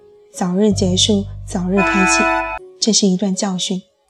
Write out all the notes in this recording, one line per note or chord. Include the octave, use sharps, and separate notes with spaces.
G1
E4 F#5 A5 D#7